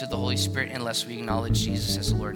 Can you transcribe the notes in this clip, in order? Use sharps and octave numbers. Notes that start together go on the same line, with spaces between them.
G2
G2
A1 A2
G2
G2
A1 A2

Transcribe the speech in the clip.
to the Holy Spirit unless we acknowledge Jesus as the Lord